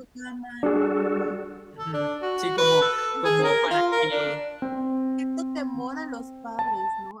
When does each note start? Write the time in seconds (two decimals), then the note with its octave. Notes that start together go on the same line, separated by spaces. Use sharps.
0.63 G3 D4 F#4 G#4 A4
1.77 A4
1.94 D4
2.22 F#4
2.58 B4
2.81 A4
3.25 G#4
3.44 A#4
3.71 F4
3.92 A#4
4.11 D4
4.62 C4
6.59 A5